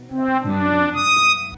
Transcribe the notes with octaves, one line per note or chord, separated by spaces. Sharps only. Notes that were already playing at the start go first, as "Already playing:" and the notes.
C4
D4
D#6